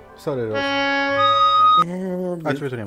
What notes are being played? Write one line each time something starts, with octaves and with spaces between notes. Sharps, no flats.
C#4
D#6